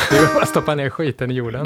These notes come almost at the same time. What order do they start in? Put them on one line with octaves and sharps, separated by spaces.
D#4 D#5 G4